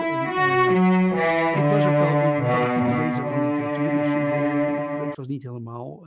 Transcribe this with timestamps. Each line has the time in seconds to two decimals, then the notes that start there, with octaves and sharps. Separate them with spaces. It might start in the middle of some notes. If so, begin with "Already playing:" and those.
Already playing: E4
0.30 F#4
0.73 F#3
1.15 E3
1.58 D3
2.45 B2
2.86 B2
3.29 D3